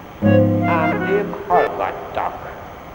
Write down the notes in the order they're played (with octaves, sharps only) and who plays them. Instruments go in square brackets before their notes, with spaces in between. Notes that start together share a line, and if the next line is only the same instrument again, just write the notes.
[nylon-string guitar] G#2 F3 B3 [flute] C#5
[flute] F5
F5
G#4
F#4
A4